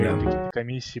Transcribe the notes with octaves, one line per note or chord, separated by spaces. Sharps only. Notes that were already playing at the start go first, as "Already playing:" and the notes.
Already playing: G#4
D#3
F#3 F#4